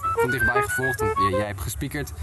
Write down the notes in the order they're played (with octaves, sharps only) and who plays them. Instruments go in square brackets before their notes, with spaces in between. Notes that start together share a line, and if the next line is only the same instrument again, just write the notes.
[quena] E6
A#4
F#6
G6
G#4
F#6
G#6
A4
C#6
C5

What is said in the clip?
van dichtbij gevolgd. Want jij, jij hebt gespiekerd.